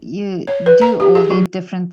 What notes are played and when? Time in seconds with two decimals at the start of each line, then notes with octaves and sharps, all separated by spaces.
0.47 C#5
0.66 B4
0.81 A#5
1.00 G4
1.15 G#4
1.30 F#3